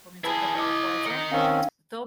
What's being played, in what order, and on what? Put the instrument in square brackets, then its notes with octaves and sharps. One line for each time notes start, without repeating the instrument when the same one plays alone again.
[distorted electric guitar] E4 G#4 [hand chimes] B4 A5 B5
[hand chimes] E4 D6 [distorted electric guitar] C#5 D#5
[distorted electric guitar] A#4 D#5 [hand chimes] C#7
[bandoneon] D#3 C4 C#4 [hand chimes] F5